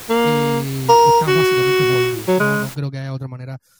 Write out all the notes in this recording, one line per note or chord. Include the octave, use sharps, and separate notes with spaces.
A#3
A#4
F#4
F#3
G#3